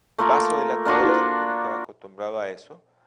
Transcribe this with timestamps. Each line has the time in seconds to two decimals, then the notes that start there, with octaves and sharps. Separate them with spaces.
0.18 A3 A#3 F4 A#4
0.85 A#3 D4 F4 F#4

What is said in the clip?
vasodilatadores, si usted no estaba acostumbrado a eso,